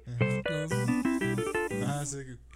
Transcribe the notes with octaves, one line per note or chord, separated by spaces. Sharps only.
C3 G3 A4 C5
B4 D5
B2 G3 G4 B4
B3 D4
C4 E4
B2 G3 E4 G4
F4 A4
G4
F4 A4
A2 G3 G4 B4